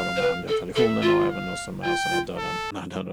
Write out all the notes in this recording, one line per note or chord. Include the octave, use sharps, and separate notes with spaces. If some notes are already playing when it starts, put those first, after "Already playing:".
Already playing: F5
C5
B4
A4
A4 E5
F4
F5
F4 G5
F4
A4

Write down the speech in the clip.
av de här andliga traditionerna och även de som är sådana döden, nära